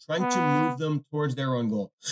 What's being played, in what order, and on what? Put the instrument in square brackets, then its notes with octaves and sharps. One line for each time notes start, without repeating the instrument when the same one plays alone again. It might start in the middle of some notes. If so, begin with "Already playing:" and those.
[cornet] B3